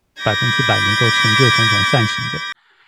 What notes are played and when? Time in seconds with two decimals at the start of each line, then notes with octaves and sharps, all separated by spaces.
0.21 B5 D6 G6 G#6 A#6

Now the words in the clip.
百分之百能够成就种种善行的。